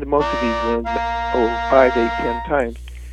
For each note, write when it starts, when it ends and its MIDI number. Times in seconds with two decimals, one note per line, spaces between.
0.21 0.74 74
0.21 0.74 82
0.86 2.46 77
0.86 2.46 82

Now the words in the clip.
to most of these rooms, oh, five, eight, ten times,